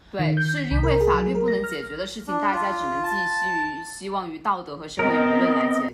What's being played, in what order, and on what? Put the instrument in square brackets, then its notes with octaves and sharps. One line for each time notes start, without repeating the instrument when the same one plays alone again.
[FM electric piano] D#3
G6
B6
C2
A#4
G#4
F#3
A#4
A#6
F6
[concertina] D4
F4
A5
[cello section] B3 C4 [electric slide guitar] A#4 [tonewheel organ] D#5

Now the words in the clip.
对，是因为法律不能解决的事情，大家只能寄希于希望于道德和社会舆论来解决。